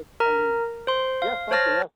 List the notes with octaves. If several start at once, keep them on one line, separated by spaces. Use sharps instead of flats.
A#4 A#5
C5 C6
F5
C5 C#5 A5 F6 A6 A#6